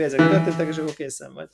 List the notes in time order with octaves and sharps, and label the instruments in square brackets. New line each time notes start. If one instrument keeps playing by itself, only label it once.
[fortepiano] E3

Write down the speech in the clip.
ezek történtek, és akkor készen vagy.